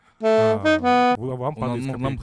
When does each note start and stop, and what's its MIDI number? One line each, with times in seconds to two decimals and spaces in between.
0.23 0.52 57
0.65 0.75 63
0.81 1.13 59